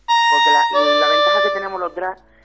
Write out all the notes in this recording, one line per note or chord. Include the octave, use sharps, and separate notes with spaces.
A#5
D5